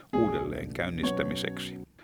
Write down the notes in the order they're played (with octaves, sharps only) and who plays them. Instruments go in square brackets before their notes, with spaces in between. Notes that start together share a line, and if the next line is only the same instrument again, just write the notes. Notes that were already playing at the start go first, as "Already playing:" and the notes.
[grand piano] B1 B2 A3 D4 [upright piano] G#4
[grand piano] B2 F#3 C#4 F#4 B4 [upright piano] C#5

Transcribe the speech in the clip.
uudelleen käynnistämiseksi.